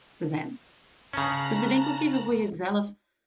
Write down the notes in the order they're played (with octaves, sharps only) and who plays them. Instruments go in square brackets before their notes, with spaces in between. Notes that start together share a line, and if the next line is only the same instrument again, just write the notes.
[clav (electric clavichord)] C#3 C#4 [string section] A5 A#5 F#6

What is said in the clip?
zijn. Dus bedenk ook even voor jezelf.